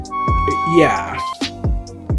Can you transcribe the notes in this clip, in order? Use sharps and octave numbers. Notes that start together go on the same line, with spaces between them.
C#6
C6